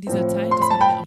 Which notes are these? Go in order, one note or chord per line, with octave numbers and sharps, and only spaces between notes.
A2 F3 C4
C6
B5
A5
G5 B5